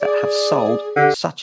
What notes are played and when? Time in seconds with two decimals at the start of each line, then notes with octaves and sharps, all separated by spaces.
0.02 G#4 D5
0.96 D3 G4